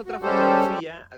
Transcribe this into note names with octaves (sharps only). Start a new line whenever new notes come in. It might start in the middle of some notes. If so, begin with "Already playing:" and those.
F#4
G3 G#3 C#4 G4 A4 C5